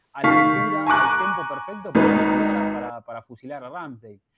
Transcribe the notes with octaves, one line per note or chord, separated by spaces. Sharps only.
D#3 F5 C#6 B6
G#5 A#5 C#6 D6 F#6
G#1 D#4 B4